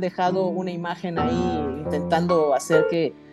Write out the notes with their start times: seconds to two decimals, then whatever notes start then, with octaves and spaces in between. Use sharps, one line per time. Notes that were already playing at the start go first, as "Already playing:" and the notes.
0.26 E3 G3
1.17 E2 A#2 E6
1.85 F2
2.29 C#6
2.72 A4 A#4 C5 F6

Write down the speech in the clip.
dejado una imagen ahí intentando hacer que